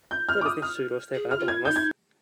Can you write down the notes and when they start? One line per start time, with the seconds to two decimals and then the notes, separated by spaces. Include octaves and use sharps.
0.11 G6
0.29 F6
0.41 D6
0.46 D#6
0.62 F6
1.14 G#4
1.31 F6
1.39 F4
1.48 G#6
1.65 D#4 G6
1.76 G#6